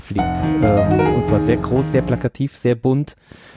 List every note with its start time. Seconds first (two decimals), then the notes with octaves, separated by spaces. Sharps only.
0.18 F1 F#5
0.40 D#2 D#3
0.62 F1 F5
0.77 D#5
0.84 D#2 D#3
0.91 F#4
0.99 A#4
1.05 F1 G#4
1.28 D#2 D#3
1.50 F1
1.71 D#2 D#3
1.93 A#1